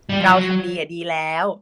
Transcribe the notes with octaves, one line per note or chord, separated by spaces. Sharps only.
G3
F3
F#3